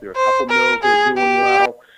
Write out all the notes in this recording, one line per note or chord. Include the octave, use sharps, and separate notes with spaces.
C5
A#4
G#4
G4